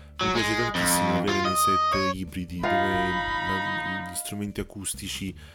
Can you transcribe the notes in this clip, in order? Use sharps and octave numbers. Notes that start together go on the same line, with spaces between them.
F#3
G#3
F2
F4
D#5
C#5
D#4 F4 D#5 F5 B5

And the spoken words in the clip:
Mi piace tantissimo avere nei set ibridi dove la, gli strumenti acustici